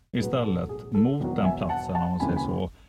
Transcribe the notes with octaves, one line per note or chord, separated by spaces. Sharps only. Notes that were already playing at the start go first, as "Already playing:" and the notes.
B1 A2 F#3 G#4 B4
A4
G#4
A4
E1 E2 D#3 F#3
E5 G#5
F#5 A5
F#5 A5
E1 D#2 C#3 E3 G#5 B5
G#5 B5